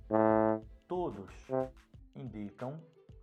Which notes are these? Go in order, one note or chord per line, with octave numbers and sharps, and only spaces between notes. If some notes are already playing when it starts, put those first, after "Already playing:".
A2
C3